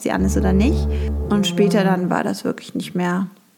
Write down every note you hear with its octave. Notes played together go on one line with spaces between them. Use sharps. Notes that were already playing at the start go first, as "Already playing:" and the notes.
D2
F3